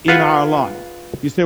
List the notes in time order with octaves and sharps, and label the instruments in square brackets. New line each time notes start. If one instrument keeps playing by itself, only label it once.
[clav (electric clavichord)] F4 G#4 B4 F5 F#5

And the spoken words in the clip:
in our life. You say,